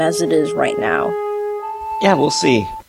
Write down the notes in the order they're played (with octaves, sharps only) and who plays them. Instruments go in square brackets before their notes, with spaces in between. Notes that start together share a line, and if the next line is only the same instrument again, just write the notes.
[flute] G#4
A5